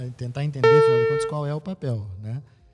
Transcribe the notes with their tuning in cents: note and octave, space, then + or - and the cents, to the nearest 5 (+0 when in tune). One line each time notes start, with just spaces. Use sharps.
A4 +35